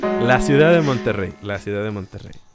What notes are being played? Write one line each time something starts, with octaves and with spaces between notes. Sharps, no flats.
F#3 G#3 D#5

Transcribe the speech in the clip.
La ciudad de Monterrey. La ciudad de Monterrey.